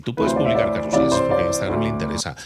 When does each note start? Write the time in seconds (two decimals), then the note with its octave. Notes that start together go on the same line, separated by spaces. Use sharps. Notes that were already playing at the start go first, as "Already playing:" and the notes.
0.17 D2 C3 E3 B4
0.27 C5
0.36 D5
0.45 E5
0.55 D5
0.92 C2 C3 E3 D5
1.12 C5
1.31 D5
1.68 D2 D3